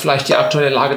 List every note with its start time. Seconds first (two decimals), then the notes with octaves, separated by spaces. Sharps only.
0.31 D#5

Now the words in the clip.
vielleicht die aktuelle Lage